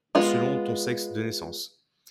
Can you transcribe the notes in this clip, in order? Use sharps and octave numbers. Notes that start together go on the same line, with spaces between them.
G#3 B3 F4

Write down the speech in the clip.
selon ton sexe de naissance.